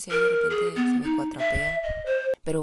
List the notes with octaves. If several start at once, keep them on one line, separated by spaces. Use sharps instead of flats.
A#4
G#4
B3
D#4
E5
D#5
C5